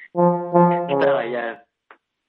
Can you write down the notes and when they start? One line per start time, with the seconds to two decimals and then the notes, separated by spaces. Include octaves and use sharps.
0.17 F3
0.53 F3
0.90 C#3